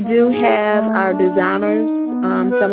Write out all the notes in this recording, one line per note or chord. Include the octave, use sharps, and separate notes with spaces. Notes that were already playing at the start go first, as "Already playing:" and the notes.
A#3
G#4
A3
D4
D#4
B3
B4